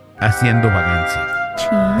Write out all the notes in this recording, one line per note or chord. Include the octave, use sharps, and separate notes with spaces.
C4 D#4 G4 F#5
F5
G#3 B3 E4 E5